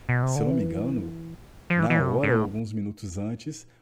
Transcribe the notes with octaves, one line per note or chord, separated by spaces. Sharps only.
B2
C3
D3
E3
F3
E3
E3
C3
B2
G#2
B2
A2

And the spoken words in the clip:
se eu não me engano, na hora ou alguns minutos antes,